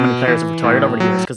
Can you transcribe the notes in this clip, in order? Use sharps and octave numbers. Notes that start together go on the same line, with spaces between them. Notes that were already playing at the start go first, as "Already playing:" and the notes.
Already playing: B2
E3
A2
F#3